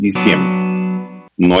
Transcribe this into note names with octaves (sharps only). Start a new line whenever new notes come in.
F#3 B3 D4